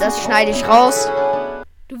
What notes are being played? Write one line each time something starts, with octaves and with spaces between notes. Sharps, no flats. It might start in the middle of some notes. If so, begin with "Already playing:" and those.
Already playing: B3 D4 F#4 G#4
C#3 F#3
E4 G#4
F#4 A4
A4 C#5
G#4 B4
E4 G#4
C#4 E4
B3 D4
B3 D4